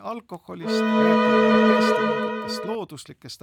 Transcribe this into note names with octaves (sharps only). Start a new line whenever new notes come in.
A3 B4 D#5